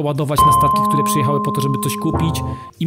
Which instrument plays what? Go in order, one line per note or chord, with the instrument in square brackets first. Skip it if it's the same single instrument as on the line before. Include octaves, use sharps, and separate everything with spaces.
[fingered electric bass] C#2 A2 C#3 [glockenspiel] C6
[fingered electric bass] G#3
E2 A2 C3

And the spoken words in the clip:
ładować na statki, które przyjechały po to, żeby coś kupić i